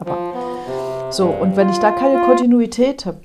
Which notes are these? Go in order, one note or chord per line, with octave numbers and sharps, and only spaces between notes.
F3
B3
C3
G2
F4
F4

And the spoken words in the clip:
aber so, und wenn ich da keine Kontinuität habe.